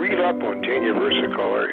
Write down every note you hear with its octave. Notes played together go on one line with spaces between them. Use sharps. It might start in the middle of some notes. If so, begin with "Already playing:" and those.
Already playing: B3
D4 F#4 B4
B3
D4 F#4 B4
G3
B3 E4 G4 C5
G3
B3 E4 G4 C5
G3
D4 A4